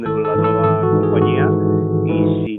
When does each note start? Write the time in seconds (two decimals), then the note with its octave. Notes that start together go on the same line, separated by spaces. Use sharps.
0.05 G#1 A4
0.25 A4
0.35 G#2 E3
0.44 A4
0.64 G#1 A4
0.83 F#4
0.93 G#2 E3
1.03 G#4
1.22 G#1 F#4
1.52 G#2 E3
1.81 G#1
2.09 G#2 E3